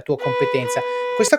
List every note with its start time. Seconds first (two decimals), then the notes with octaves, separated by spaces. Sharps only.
0.20 B4
0.64 B4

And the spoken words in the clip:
tua competenza. Questa